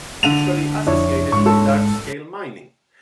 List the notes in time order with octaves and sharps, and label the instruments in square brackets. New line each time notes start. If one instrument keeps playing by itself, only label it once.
[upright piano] D3 D#7 F7 [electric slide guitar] A3
[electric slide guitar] F2 [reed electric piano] D4 E4 C#5
[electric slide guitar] G#2 G#3 [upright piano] C#6
[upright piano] A4